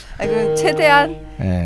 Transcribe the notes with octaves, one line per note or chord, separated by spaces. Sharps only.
D#3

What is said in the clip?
아, 그럼 최대한 네.